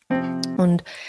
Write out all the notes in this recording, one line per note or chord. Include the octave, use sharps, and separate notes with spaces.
C3 F3 C4